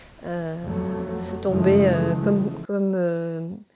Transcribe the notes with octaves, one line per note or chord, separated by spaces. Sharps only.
F2 F#3 A3
F#2 C#3 E3 F3 G#3 A3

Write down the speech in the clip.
c'est tombé comme, comme